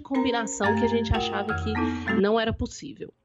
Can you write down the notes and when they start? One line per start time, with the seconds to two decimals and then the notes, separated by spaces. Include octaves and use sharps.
0.15 C#4 A#4 C5 A#5
0.63 G2 A3 G4 F5 A#5 G#6
1.14 F4 F#4 A#4 F#5 G5
1.49 F2 D#3 F6
1.75 A#3 B3 D#4 E4 A4
2.06 B2 G3 A3 C4 F#4 A4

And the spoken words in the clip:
combinação que a gente achava que não era possível.